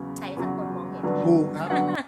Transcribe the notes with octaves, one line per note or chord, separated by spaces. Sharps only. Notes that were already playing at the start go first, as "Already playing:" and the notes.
Already playing: E2 C#3 F#3
E2 C#3 F#3
G2 D3 F#3 B3 D4
D3 F#3 B3 D4 F#5